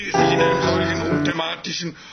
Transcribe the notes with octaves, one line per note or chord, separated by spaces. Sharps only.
E2 C#3 E3 G4
B4
F#2 E3
D3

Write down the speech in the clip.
sich in einem solchen unthematischen